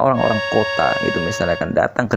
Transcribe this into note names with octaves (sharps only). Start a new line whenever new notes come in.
C#5 A#5